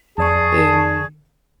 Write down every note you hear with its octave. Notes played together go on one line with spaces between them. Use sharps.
F2 G#4 D5 A5 C#6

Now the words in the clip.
Øhm,